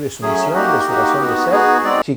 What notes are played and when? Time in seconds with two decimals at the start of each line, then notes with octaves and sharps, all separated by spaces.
0.22 F#3 A3 C#4 G#4
0.54 A#3 D#4 F#4 G4
0.87 A#3 D#4 F#4
1.20 B3 D#4 F#4
1.51 B3 D#4 F#4 G#4
1.84 G#3 C4 D#4 D5